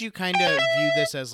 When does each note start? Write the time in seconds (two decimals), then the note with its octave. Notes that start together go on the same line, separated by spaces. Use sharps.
0.35 G5
0.47 C#5
0.59 E5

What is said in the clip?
you kind of view this as